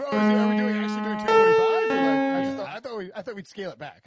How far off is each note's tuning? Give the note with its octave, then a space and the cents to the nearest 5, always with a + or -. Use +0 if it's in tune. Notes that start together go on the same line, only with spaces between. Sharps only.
G#3 +25
A4 +20
C#4 -35